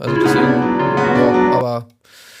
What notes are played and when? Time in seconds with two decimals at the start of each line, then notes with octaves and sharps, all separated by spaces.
0.07 C#3 F4
0.16 E4
0.24 B3 D#4
0.33 E4
0.44 D4
0.62 F#3
0.79 C#3 F4
0.97 B3
1.04 F#4
1.15 D4
1.34 F#3